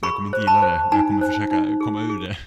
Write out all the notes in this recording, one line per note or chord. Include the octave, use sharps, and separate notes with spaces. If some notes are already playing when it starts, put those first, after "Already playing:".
G#4 B5 C#6
C5
A5 B5
C5
D#4 G#5 A#5
C5
D#4
G#4
G#4